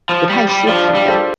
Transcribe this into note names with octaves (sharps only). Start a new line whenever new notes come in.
F3
G3
G3
F3 D4 F4
D4 F4
G3
A4 C5